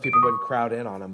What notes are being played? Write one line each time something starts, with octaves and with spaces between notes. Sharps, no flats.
D7
D#6
C#6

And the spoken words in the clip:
people wouldn't crowd in on them.